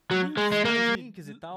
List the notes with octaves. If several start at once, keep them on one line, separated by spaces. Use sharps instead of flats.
F#3
G#3
G#3
A#3